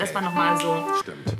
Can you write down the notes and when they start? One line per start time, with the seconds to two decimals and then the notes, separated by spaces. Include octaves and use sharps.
0.22 A5
0.36 D4
0.68 A5
0.85 G4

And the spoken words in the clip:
okay. Das war nochmal so. Stimmt.